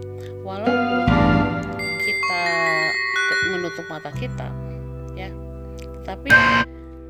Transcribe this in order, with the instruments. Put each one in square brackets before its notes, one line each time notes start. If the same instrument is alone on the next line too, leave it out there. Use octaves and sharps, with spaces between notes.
[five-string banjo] B3 [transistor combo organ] F5
[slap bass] A1 G2 [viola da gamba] E2 D4
[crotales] C7
C7
C#6
A#6
B6
A#6
F#6
A#6
[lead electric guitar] A#2 C5 [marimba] G6